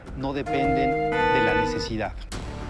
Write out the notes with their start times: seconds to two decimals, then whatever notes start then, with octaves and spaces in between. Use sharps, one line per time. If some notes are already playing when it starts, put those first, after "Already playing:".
0.46 D#3 F5
1.12 B3 A5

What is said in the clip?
no dependen de la necesidad.